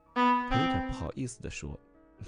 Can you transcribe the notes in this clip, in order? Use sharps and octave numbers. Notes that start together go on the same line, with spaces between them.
B3
C4